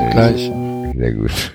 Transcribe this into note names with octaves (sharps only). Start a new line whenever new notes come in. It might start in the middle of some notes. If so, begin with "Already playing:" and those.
Already playing: G5
B2
B2